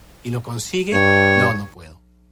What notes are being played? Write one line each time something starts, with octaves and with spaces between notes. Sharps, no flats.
G2 C#5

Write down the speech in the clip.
¿Y lo consigue? No, no puedo.